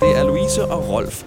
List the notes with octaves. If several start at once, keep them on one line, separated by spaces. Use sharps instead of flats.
D2 D3 G3 C5